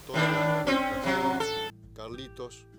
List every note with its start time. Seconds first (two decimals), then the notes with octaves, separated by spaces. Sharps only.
0.14 A2 D#3 D4
0.67 C4 C#4
1.03 C3 F#3
1.40 A4